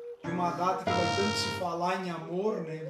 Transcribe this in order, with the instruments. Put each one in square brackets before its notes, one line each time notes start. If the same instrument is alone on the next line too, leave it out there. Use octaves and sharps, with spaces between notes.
[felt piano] C2 D4 G#6
[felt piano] F#1 B5 E6 [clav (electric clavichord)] G#2 A#3 [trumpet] A#4 [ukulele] F5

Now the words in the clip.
de uma data que vai tanto se falar em amor, né?